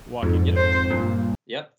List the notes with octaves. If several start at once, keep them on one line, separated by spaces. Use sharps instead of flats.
F2 G#2
C5
G2 A#2